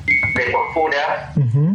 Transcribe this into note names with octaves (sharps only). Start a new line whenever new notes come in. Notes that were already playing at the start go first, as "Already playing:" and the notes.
C7 C#7